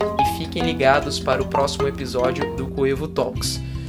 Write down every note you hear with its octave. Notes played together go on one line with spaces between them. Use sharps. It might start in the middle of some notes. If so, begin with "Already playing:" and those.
G#3
G#5
B3
E4
G3
A5
G#4
F4
A#4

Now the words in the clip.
e fiquem ligados para o próximo episódio do Coevo Talks.